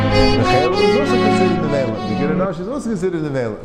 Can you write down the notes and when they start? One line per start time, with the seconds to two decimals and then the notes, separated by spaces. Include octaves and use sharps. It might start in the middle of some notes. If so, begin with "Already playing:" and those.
Already playing: G#2 E3 C4
0.11 G#4
0.43 F#4
0.74 A2 F#3 C#4 G#4
1.05 F#4
1.66 E4
1.97 C#3 F#3 A3 F#4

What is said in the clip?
the Chaylev is also considered Nevela. The Geranash is also considered Nevela.